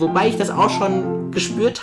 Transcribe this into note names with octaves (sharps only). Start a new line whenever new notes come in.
F3 G5
A2
F3
C3
F3 A5
G5
C3
F5
F3 A4
C3
F3
A#2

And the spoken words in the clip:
wobei ich das auch schon gespürt